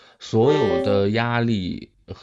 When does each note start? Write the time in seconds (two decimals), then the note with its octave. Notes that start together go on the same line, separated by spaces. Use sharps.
0.43 G3 A4 A5
0.70 C4 C#5 G5